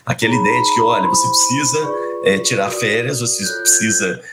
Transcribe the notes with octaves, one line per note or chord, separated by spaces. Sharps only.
D#4 G#4 C#5 A#5
B5
A#5
B5
A#5
B5
A#5
C6
E4 G4 C5 B5
F4 G#4 B4 D5 C#6
F#4 A#4 D5 D#6
G6
F4 A4 C#5 F#6
G6
G#6
G6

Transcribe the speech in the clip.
Aquela ideia de que, olha, você precisa é, tirar férias, você precisa